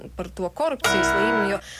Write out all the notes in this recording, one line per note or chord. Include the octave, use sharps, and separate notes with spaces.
C2 E4 A#4 F#5 F6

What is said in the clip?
par to korupcijas līmeni, jo